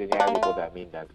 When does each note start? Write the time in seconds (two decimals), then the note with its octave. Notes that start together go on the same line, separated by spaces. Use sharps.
0.12 D#3
0.20 D4
0.27 A#3
0.35 A3
0.43 F4